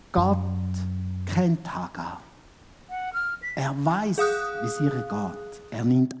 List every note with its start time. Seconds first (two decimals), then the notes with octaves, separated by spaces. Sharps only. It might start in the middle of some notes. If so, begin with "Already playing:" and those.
0.17 F#2 F#3
2.90 F#5
3.13 F6
3.42 B6
4.18 G#4 F5 D#6 F#6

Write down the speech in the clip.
Gott kennt Hagar. Er weiß, wie es ihr geht. Er nimmt